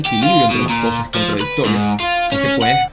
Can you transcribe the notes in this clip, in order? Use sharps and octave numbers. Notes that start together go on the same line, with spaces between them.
G4
F4
B2
A#2
F3
B4
G#2
F4
C#4
F#5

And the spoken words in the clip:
equilibrio entre las cosas contradictorias, es que puedes